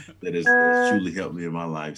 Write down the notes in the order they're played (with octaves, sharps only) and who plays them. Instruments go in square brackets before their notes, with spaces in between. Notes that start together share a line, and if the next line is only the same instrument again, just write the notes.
[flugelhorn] B3 [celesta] G#6